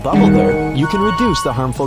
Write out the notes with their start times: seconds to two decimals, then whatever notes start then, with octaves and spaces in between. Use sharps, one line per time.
0.13 D#3 G3 G#3 D4 F#5 C#7
0.82 A#5 C#6 F#6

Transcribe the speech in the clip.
bubble there, you can reduce the harmful